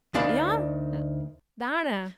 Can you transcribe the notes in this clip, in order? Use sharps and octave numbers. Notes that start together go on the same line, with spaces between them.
D2 D#3 D4 F5 B5